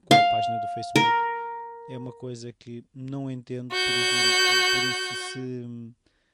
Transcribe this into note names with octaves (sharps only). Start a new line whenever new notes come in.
F5
A#4
F#4 G6